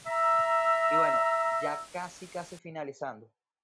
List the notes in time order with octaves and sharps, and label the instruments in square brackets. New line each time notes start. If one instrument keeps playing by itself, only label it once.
[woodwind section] E5 A#5 E6